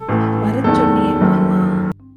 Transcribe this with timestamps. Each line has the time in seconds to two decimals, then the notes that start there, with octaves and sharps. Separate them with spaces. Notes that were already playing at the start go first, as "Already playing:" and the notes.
Already playing: A4
0.09 A1 A2 E3
0.64 F#1 E2 D#3 A4
1.20 F#1 F#2 D#3